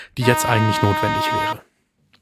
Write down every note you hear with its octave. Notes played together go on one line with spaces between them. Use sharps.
D#4